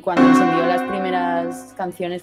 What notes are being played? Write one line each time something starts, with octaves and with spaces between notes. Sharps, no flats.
D3 C4 F#4 C#6